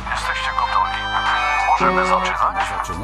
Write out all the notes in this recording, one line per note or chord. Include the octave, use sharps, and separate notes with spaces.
C5
G5
F#5 D#6
F#3 F#4 C#5 A#5 C#6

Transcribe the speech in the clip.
Jesteście gotowi? Możemy zaczynać?